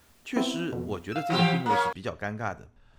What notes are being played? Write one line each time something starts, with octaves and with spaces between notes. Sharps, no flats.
B3 C4 E4
F2 B2
F5 E6
E3 F3 G4
A#3 C#4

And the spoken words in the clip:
确实我觉得这个定位是比较尴尬的。